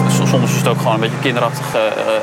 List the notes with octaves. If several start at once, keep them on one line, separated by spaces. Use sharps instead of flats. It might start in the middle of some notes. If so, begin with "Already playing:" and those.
Already playing: C3 D#3 F#3 A3 C4 C6
C#6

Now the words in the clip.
Soms is het ook gewoon een beetje kinderachtige, uh,